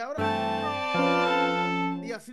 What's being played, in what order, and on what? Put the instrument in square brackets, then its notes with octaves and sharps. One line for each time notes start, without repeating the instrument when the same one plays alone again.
[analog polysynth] G2 G5 [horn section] E3 A3 [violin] C4 A5
[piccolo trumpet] D5
[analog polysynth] F3 C#4 [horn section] B4 F5
[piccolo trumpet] A4